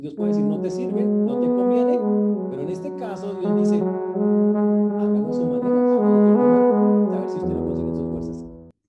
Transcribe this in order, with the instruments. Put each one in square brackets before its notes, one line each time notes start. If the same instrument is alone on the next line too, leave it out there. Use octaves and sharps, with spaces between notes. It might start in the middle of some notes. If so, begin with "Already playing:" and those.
[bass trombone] G#3
F#3
G#3
B3
G#3
F#3
G#3
F#3
G#3
G#3
G#3
B3
B3
G#3
B3
G#3
F#3
E2